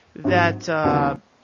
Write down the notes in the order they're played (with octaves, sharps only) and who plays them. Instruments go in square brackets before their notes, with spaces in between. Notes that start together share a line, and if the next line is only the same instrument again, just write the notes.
[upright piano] G#1 G#2 F#3
D#2 C#3 F#3 B3